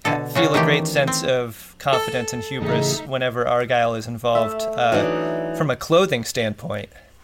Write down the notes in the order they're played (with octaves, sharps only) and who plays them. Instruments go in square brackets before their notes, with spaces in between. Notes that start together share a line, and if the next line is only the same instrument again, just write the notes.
[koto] B2 D3 A4
C#3 C#4 F#4
D#3 E3 A3 G4
C4
[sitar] A4
[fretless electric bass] A1 [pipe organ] C#3 G#4 [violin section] D#4 E5
[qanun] A3 [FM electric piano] E5
[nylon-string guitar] E3 D4 [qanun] F#3 D#4